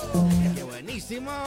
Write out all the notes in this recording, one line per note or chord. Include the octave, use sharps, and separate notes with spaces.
F3